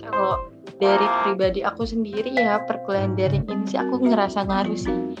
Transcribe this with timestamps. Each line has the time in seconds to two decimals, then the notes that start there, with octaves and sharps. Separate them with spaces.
0.13 C5
0.83 C3 F3 A#3
2.13 C4
2.37 F5
2.97 G#2
3.25 C#3
3.48 G3 C4
3.79 C4 F#4 A#4
4.05 F#4 A4 E5 A#5
4.49 G3 B3
4.63 F3 F4
4.86 C4 D#4 F#4 A#4 F5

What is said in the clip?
kalau dari pribadi aku sendiri ya perkuliahan daring ini sih aku ngerasa ngaruh sih.